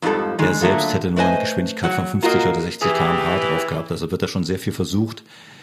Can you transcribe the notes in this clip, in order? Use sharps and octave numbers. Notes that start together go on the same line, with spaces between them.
F2 G#2 F3 G3 A4
D3 D#3 G#3
D3 F3 F#3 A3 A#3
A3 B4 C5 D#5 G#5
F#3 F#5
A#3 F4 F#4 A#4 D#5
E3 G4 G#4